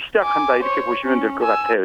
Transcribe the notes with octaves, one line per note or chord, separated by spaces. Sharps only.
G#5 D6
C5 C#5
C#4
G#5 E6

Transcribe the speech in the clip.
시작한다 이렇게 보시면 될것 같아요.